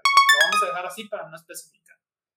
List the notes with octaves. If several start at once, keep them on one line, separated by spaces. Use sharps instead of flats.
C#6
C#6
A6
G#6
D#6